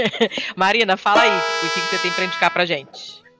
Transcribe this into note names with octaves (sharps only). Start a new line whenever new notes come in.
E4 G#4 A#4 E5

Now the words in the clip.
Marina, fala aí, o que, que você tem pra indicar pra gente?